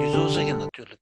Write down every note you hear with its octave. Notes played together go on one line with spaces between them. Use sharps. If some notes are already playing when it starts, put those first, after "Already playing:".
Already playing: D3 A4
D3 G4
G3 A4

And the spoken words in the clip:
u zo zeggen natuurlijk